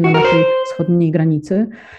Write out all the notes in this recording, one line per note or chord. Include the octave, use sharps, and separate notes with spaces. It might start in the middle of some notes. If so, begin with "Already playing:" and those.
F#4
A#4
C5